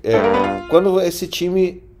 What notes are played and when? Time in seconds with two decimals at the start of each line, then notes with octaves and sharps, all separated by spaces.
0.14 G2 A3 A4
0.24 A#3 A#4
0.34 B3 B4
0.44 F4 F5